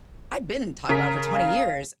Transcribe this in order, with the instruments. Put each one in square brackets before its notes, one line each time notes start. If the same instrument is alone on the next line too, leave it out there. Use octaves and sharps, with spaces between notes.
[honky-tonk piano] C#3 A#4 B6
[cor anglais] F5